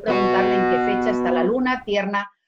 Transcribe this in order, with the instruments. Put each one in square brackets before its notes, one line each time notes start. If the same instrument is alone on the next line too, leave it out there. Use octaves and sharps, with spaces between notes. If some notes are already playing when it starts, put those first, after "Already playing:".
[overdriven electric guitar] B3 F#4